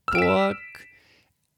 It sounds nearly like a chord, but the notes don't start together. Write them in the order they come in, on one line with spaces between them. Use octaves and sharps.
E6 F6 D7 E7 B6